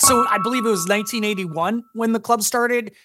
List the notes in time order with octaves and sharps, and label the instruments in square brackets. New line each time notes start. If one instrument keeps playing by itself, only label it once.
[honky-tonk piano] C#6 E6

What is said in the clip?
So I believe it was 1981 when the club started.